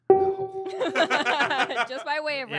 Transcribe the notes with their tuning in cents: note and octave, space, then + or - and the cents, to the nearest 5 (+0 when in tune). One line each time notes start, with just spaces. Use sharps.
G4 -30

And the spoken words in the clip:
No. just by way of rest.